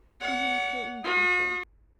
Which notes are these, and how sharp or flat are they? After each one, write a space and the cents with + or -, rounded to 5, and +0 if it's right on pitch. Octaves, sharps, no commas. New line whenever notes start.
C#5 +45 F#5 +0
F#4 -45 D#6 -10